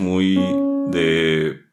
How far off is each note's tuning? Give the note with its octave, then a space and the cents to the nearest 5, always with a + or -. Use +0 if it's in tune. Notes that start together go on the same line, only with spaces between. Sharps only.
C#4 +5